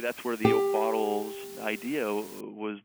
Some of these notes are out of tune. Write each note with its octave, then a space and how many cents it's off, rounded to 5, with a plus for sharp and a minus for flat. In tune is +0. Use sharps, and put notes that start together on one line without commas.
G4 +20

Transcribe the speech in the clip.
that's where the oak bottles idea was